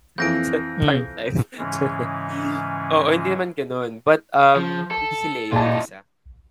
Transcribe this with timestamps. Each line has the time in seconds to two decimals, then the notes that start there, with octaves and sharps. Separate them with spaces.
0.18 F2 E3 G6 A#6 D7
1.58 G#2 C#3 E3 G#3 C#4
4.56 F3
4.91 A4
5.52 A#2 D#4 F4 A5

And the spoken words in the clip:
sa tar Mm. type. Oo, hindi naman ganun. But, um, hindi si Leo yung isa.